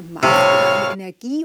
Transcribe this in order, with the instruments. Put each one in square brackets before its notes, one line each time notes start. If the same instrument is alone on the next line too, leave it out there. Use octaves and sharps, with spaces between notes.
[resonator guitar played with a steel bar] A2 G3 [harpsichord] C3 [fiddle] C#5 F5